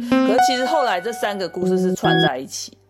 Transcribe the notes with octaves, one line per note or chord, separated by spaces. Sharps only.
C4
F#5
F#3
E3 F#4 G#6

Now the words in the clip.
嗯、可是其实后来这三个故事是串在一起。